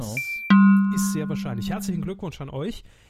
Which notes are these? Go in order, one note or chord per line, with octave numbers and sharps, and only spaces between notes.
D7
G3